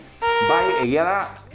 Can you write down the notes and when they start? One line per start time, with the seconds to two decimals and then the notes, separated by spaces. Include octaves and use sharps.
0.23 A#4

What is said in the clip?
Bai, egia da,